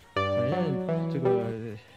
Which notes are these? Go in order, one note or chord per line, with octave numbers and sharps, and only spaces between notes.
G2 D5
F#3
E3
G3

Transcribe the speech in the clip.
反正这个